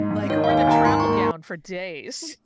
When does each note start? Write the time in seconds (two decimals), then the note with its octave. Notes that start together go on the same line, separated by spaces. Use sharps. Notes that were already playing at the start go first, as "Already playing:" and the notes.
Already playing: G#2 D#4
0.11 G#2
0.30 D#3 C#5
0.44 F5
0.48 D#2
0.57 G#5
0.67 D#2 A#5
0.85 G#1 C6
1.00 C#6
1.04 A#3
1.13 A#5